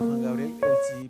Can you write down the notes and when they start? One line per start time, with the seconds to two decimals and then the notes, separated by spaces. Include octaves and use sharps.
0.01 A#3
0.63 C#5